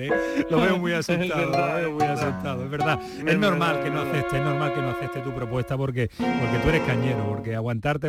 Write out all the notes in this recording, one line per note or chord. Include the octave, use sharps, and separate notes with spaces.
E4 B4 C#5 F5
F5
F#4
F#2
F#4
F4 C#5
F2 C#3 F3 A#3 B3 A#4 C5 F#5